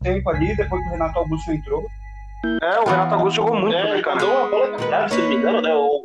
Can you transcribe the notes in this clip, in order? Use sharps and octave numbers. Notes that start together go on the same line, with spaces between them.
C2
G1 C#2 G#5 B6
A#3 E4 G6
E3 B3 F4
G#3 B3
D#3 F#4 B4
A#3 D#4 B4 C#5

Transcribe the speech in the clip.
tempo ali, depois que o Renato Augusto entrou. É, o Renato Augusto jogou muito, É, né, ele cara? mandou uma bola na trave, se não me engano, né? Ou,